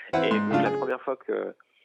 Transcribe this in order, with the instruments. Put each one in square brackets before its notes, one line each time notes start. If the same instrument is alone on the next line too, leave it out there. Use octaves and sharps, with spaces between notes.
[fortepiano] E3 C4 E4 B4 F#5
G#2 C6
C#3 A3 D4 F4
G#4